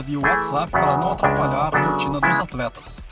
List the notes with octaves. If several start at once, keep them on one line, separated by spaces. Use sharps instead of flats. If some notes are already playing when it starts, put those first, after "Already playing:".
E3 A3 E4 G#4
E2 C#3 F#3 B3
C#2 C#3 G#3 D4
C#3 F#3 B3 D4 A4
C#3 G#3 B3 E4